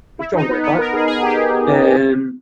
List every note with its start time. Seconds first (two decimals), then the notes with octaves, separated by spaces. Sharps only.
0.19 E4
0.34 D#4
0.49 B3
0.64 B3
0.78 A#4
0.93 G#4
1.08 G#4
1.23 G4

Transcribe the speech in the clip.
ciągle, tak?